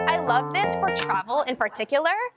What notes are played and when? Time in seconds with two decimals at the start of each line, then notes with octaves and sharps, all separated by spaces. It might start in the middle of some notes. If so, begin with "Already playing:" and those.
Already playing: F2 A4
0.27 D3
0.63 F2 A#4
0.88 A#4
1.00 D3